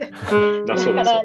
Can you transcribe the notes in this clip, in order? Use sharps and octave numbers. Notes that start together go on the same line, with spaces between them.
G#3
F#3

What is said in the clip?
だから、。